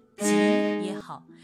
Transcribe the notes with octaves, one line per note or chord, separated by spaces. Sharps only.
G#3 D#4